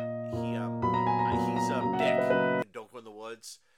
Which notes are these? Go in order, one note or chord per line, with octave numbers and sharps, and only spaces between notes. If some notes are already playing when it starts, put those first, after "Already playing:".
Already playing: A#2 A#3 D#5
A#2 A#3
A#2 F#3 B3 B5
A#5
G#5
A#5
A#2 F#3 B3 A#5
A#5
C#3 F#3 A#3 A#5
F#5
E5
D#5
B4
C#3 F#3 A#3 B4